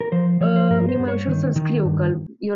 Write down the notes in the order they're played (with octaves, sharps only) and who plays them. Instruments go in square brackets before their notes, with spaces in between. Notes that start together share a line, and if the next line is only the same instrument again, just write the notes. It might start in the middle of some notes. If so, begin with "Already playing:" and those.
[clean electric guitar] A#4
F3 C5
F3 C#5
C5
G2 A#4
C5
G2
C#5
D#3
D#3
G2